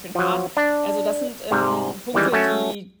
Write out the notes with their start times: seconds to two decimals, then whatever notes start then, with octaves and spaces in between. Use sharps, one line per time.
0.15 F3 F#3
0.57 D4
1.51 G#2 C3 G3
2.14 D#3 E3 G3 G#3
2.32 F#3 A3 C#4